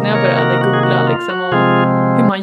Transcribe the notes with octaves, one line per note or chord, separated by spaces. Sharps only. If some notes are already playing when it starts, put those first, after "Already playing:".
Already playing: C3 D#3 A#3
A#4 C#5
F#4 A#4
F#4
G#4
F#4
F4
F#4
C3 F3 G#3 C4 F4 G#4